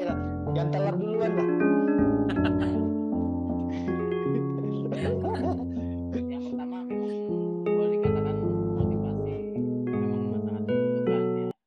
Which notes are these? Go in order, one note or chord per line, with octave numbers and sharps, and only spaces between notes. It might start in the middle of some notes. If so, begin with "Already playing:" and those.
Already playing: D4
F1 B3
D3
F3
G#4
F3 F#4
F4
D4
G#3 C#4
D4
A1 C#4
F#2 D4
A3
F2
F2
F3 F#4
G#4
F#4
C#3
G#3
F#2
F2
F2
B3
B3
G#3 G#4
F3
G#3 G#4
G#1 A4
F3
G#1
G#3
B2
F#4
G#2 G#4
A3
B2 B4
F#3 A4